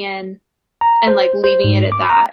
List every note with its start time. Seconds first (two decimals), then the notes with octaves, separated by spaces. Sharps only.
0.81 A#5
1.07 C5
1.44 C5
1.64 G#2
1.92 D6
2.10 A#5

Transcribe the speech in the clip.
in and like leaving it at that.